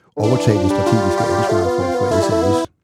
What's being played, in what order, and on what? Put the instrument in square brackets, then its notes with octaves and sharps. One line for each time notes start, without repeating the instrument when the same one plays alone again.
[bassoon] D3
[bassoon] E3 [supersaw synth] D4
[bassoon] F3
G3
[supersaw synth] F4
G4
[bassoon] A3 [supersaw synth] F4
[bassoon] B3
C4
B3
[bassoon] A3 [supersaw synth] E4
[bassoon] G3
A3
B3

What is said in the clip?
overtage det strategiske ansvar for, for SAS.